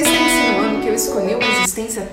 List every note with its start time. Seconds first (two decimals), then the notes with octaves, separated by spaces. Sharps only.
0.01 D4
0.06 B3 E4
0.23 E4
0.40 D4
0.57 C#4
0.75 F#4
0.91 A4
1.08 C#5
1.16 D5
1.25 C#5
1.34 B4
1.42 B3 C#5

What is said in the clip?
está insinuando que eu escolhi uma existência